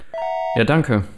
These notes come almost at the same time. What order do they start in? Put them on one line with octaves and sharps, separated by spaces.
E5 A#5 F#5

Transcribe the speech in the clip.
Ja, danke.